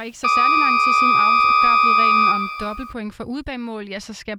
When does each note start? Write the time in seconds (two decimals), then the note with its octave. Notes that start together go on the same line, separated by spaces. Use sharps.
0.24 D6 D#6